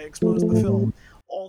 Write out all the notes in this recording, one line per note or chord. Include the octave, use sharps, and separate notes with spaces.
F3 A3
F3
A3
A2
A2 G3